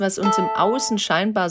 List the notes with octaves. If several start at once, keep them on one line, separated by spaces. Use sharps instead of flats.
A4 E5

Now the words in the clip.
was uns im Außen scheinbar